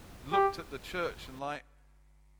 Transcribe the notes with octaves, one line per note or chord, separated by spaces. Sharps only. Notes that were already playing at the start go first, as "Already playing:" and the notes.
G4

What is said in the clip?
looked at the church and, like,